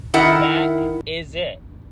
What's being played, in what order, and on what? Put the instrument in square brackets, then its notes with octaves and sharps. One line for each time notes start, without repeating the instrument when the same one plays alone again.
[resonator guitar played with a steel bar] D#3 E4 A#4 F#5